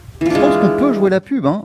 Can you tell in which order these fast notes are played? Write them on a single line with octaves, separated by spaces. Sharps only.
E3 F4 D4 G#3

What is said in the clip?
Je pense qu'on peut jouer la pub, hein.